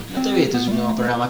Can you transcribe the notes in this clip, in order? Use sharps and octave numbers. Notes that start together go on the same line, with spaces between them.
C4
B3
G3
A3